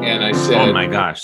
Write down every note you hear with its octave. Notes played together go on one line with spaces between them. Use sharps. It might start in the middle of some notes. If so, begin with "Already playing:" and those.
Already playing: C3 F3 G#3 B3
D3 F3 C4